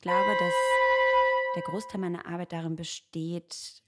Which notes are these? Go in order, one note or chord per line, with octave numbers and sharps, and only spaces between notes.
C5 B5